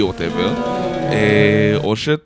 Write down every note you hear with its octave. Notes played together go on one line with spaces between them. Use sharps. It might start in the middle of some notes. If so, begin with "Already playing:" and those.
Already playing: A#3
A3
B3
A#3
B3
G3
F#3
F3
F#3
E3
D3
C3
C#3
D3